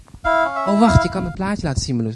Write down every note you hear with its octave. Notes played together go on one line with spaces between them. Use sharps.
E4 F5
C#4
E5
E4
E4 F5
E4